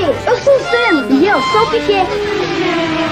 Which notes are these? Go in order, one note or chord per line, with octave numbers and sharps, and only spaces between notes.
F5
G#3
C6
D4
G#4